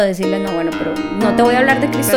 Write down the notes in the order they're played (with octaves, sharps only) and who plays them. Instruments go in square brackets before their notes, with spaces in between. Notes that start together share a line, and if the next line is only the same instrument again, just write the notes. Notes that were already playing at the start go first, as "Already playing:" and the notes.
[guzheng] D#4 [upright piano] A#4
[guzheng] D#4
G2
D#4
[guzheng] C3 [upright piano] A#3
[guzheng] D#4
A#2
A#2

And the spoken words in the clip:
decirle, no, bueno, pero no te voy a hablar de Cristo